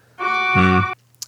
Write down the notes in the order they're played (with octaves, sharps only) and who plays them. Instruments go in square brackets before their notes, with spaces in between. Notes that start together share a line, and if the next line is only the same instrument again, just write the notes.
[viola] F#4 D6